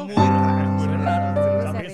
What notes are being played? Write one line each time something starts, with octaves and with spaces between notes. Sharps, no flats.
G2 G3 C4 A5
F5
D5